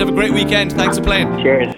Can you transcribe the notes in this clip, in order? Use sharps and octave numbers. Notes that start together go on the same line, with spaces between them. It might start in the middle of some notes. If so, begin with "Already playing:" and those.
Already playing: D3 A3 C4 G4
D2 D3 G3 D4
E2 E3 G3 A#3
C2 A#2 F3 C4 G4